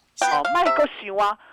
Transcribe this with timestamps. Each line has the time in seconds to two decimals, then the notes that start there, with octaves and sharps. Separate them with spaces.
0.22 B3 G5
0.45 F5
0.65 C3 E5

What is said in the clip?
是哦，卖个想啊！